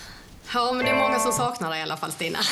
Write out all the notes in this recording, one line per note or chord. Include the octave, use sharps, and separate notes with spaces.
A3 C5 D5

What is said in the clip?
Ja, men det är många som saknar dig i alla fall, Stina.